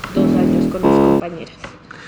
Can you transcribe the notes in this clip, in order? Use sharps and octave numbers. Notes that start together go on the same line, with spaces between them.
E1
C#2